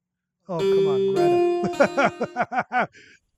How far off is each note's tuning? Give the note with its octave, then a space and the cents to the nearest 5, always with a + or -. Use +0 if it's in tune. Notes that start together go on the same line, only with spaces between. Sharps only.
G3 -10
F4 +5
D#4 -15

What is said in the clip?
Oh come on, Greta. that